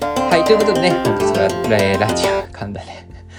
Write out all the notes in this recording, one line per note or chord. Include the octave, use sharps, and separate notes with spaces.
D3 F5
C4
C4 D#5
D3
C4 G4
C4
F3 F4
G2
A3 G4
F3
F3
A3
G3
C4
F2
G3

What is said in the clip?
はい、ということでね、本日のララジオ、噛んだね。